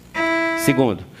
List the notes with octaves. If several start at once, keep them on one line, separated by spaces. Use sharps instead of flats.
E4